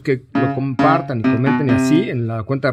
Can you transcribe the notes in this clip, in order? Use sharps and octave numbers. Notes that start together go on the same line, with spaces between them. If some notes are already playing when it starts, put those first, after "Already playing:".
C#3
C#3
C3
B2
C3